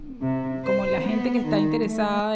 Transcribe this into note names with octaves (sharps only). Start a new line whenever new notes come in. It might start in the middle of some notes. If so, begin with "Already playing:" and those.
C3
C5
B3
D#3
A3